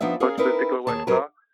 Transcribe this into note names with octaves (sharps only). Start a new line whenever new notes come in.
F3 B3 D4 D#4 E5
C#4 G#4 A#4 F5
C4 D#4 E4 A#4 B4
D#2 G#4 C#5 A5
G2 F#3 C4 A#4 B4